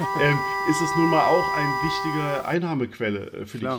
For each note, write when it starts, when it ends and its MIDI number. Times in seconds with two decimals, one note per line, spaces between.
0.02 2.40 67
0.02 2.47 83